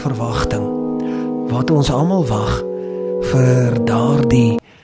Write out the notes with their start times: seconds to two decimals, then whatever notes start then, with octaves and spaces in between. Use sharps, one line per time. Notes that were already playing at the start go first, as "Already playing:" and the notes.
Already playing: D#3 G#3 B3
1.75 F#3 C#4 G#4 B4
3.61 G#2 D#3 A#3